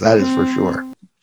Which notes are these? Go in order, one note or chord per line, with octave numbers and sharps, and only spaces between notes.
C4